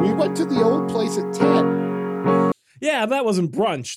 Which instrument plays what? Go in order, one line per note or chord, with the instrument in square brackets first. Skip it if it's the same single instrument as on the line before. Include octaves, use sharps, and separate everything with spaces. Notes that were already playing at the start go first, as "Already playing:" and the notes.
Already playing: [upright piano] C#3 F#3 A#3 C#4 G#4
C#3 F#3 A#3 C#4
C#3 F#3 A#3 C#4 A#4
C#3 F#3 A#3 C#4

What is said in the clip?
We went to the old place at ten. yeah, that wasn't brunch.